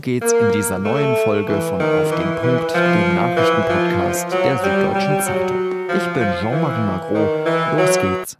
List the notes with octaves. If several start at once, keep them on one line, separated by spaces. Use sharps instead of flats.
A#3
A3
E3
D#3
E3
E3
F3
E3
F3
F3
F#3
G3
G3
F#3
F3
F3
E3
D#3
E3
F#3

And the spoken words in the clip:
geht's in dieser neuen Folge von Auf den Punkt, dem Nachrichtenpodcast der Süddeutschen Zeitung. Ich bin Jean-Marie Magro. Los geht's